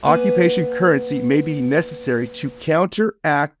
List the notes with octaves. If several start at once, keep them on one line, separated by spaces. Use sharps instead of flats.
A#3 B3 B4 G#5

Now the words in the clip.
occupation currency may be necessary to counteract